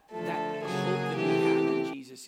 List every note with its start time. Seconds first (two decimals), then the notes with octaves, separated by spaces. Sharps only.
0.12 D3 F3 A3 A4
0.64 C#3 F#3 A#3 G#4
1.16 C3 E3 A3 G4